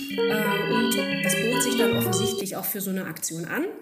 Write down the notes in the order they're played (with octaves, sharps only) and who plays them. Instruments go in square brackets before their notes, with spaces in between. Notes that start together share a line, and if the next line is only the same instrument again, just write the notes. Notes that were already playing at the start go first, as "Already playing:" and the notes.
Already playing: [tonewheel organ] C#4
G3
[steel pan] A#4
[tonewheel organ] E3
[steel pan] B4
[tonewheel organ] G4
[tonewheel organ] C#4 [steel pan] B4
[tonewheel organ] G3
[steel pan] C#5
[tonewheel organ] E3
[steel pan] C#5
[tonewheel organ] G4
[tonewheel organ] C#4 [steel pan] B4
[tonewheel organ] A#3
[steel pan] A#4
[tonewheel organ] A#2
[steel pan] F#4
[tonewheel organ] G4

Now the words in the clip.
Äh, und das bot sich dann offensichtlich auch für so eine Aktion an.